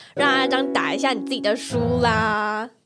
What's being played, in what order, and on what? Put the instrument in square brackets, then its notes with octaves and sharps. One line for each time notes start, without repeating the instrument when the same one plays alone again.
[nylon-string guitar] C#4 E4 F#4 B4 C#5
F2 A2 E3